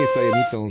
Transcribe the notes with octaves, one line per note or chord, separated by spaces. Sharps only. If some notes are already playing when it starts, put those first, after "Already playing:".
Already playing: C5
F5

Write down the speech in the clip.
jest tajemnicą,